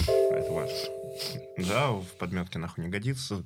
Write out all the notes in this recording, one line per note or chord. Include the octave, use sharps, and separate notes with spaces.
G4 A4 C5 D#5 E5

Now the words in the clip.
Это важно. Да, в подметке нахуй не годится.